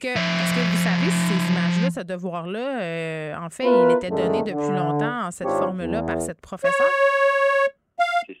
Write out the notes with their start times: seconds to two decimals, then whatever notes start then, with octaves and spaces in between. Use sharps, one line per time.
0.16 F3 E5
3.63 B3 E4 F4 A#4 B4
4.09 F#2 A2 D3 D#3 G#3 A3
4.50 D3
5.43 G#1 C4 D4 F4 G4 C#5
5.81 E2
6.64 C#5
7.99 F5